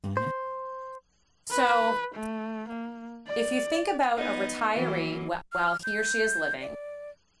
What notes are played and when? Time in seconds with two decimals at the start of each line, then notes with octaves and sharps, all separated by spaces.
0.17 C5
1.51 B4
2.15 A3
2.69 A#3
3.27 D5
4.17 B3 D#4
4.74 E3 F#3 A#3
5.52 F6
5.83 G6
6.61 D5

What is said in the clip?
Mm-hmm. So if you think about a retiree while he or she is living